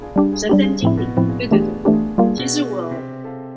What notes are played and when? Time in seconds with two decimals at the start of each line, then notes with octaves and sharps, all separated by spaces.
0.16 G3 D4 G4
0.49 G3 D4 G4
0.83 A2 F3 C4 E4
1.17 A2 F3 C4 E4
1.51 E3 A3 D4 G4
1.85 E3 A3 D4 G4
2.18 G3 A#3 F4